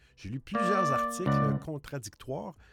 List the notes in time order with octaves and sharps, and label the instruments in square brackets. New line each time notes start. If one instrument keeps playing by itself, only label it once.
[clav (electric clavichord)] A#3 [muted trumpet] D5
[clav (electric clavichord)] C#2 F#5 [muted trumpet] D5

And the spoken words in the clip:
J'ai lu plusieurs articles contradictoires.